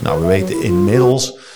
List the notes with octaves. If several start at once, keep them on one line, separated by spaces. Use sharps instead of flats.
B4
E5
F#3
E4
F4
F#4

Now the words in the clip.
Nou, we weten inmiddels